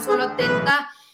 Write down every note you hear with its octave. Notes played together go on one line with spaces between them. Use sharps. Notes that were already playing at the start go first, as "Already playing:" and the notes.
Already playing: E2 D3 A3
G#4
B1 A2 E3 B4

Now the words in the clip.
solo atenta